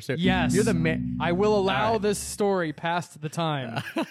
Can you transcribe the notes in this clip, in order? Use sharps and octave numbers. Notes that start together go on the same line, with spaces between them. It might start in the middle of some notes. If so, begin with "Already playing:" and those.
C#2 B2 F#3 B3